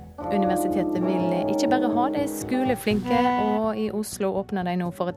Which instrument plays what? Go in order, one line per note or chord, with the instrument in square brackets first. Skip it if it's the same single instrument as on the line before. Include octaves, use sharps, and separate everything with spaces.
[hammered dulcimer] G#2 F3 D4
E3 C#4 A#4
D#3
G4
[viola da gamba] B3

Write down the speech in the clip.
Universitetet vil ikke bare ha de skoleflinke, og i Oslo åpner de nå for å